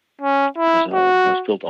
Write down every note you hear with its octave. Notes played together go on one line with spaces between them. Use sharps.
C#4
E4
F#4